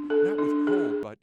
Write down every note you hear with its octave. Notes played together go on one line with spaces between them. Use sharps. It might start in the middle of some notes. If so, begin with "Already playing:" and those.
Already playing: D4
A4
D4
G#4